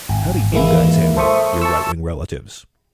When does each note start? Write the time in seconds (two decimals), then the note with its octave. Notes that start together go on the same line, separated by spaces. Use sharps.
0.09 G#1
0.52 E3 G#3 A#3 E4
1.17 A4 C5 E5 C#6 D#6
1.62 A5 C#6 E6